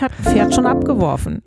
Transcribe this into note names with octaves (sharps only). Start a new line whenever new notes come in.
F2 D3 A3 C4 F4
F4
F4
F2 D3 A3 C4 F4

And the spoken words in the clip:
hat ein Pferd schon abgeworfen.